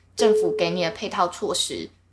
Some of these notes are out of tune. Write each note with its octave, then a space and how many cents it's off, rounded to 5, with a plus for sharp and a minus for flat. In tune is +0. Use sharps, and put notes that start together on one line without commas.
A4 -40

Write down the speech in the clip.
政府给你的配套措施，